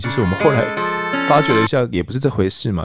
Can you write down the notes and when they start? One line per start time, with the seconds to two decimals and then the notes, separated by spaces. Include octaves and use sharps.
0.03 C#3 D4
0.22 F4
0.40 G#3 G#4
0.58 A4
0.77 F3 A4
1.13 C#4
1.50 F3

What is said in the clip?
其实我们后来。发觉了一下，也不是这回事嘛。